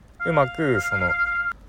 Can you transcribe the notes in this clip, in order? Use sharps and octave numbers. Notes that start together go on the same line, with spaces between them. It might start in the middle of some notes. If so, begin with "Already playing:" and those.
F5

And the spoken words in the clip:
うまくその